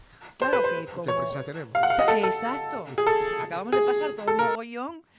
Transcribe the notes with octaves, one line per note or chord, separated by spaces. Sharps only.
C5
B4
C5
C#5
F5
F#5
F5
D#5
A4
A4
G#4
A4
G#4
A4
A#4